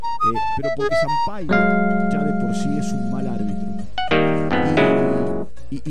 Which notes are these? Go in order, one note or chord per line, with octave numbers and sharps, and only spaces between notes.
A#5
D#6
A5
E5
G#4
E5
A#5
F#3 G#3 F5
F#5
D#3 G3 A#3
F2 G#2 B3
A#2 C#3 F#3 G#3 E4